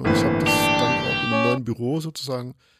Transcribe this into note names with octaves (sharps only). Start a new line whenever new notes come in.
G1 A2 E3 A#3 C4 B4
D4 G4
C#4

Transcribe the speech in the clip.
Und ich habe das dann auch in einem neuen Büro sozusagen